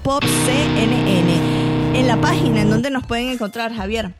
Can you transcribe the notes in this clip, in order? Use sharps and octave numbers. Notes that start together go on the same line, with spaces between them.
B2 D#3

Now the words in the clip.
pop CNN. En la página en donde nos pueden encontrar, Javier.